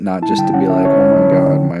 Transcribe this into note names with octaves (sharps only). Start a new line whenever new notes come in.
E4 A5
D3 G5
C#4 F#5
D3 E5
D3 C#5
C#4
F#3
D3
D3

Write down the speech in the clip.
not just to be Mm-hmm. like, oh my god, my